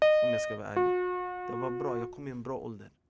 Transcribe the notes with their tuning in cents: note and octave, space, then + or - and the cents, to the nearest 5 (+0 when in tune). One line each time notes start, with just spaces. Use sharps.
D#5 -25
F#4 -40